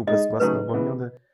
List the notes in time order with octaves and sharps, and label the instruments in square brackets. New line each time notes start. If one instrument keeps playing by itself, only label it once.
[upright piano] G#3 D#4 G#4 [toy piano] D#5
[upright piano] C#3 F#3 A3 D#4 G#4 [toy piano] B4
[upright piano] C#3 E3 B3